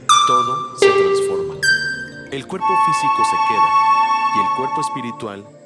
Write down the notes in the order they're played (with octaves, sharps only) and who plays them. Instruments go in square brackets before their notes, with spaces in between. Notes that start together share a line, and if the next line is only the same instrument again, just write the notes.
[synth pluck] D6
G4
G6
[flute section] A5 C#6